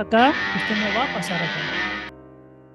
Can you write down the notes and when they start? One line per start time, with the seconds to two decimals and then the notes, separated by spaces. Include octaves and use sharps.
0.19 B2
0.34 G2
0.58 G2
0.66 F2
0.75 G2
0.86 G#2
0.97 F2
1.28 G2
1.43 G2
1.58 F2
1.73 G#2